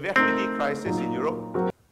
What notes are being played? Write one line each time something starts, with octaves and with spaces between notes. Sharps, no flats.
A3 C4 D#4 A#4
A#2 F#3 A#3 D#4
F#3 C4 F#4 A#4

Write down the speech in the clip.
refugee crisis in Europe